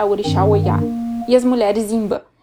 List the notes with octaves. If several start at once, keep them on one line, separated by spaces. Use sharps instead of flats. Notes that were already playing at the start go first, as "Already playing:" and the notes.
G2 D#3 C4
A#3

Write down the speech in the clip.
ao orixá Oiá, e as mulheres Imba,